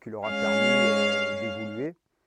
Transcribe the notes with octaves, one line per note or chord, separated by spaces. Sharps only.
G#3 C#4 F5